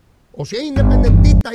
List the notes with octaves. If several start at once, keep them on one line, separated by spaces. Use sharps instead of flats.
G1
G1 E2